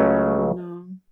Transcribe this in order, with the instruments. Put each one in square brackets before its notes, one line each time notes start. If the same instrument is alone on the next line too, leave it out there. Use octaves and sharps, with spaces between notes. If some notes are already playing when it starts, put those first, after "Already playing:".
Already playing: [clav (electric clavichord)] C#2 C#3 F#3 A3 C#4